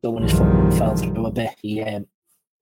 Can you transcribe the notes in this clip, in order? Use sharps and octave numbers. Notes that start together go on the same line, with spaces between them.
B1 E2 G2 D#3 F3 G3